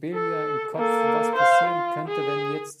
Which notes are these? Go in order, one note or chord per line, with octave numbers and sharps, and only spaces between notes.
A4
A#3 A4
C5 F5
F4
G#4